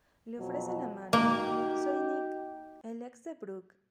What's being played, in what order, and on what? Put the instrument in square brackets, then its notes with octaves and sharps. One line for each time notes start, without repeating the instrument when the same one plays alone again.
[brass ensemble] F2 B2 F#3
[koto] A#3 [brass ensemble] D#4 F#4 G4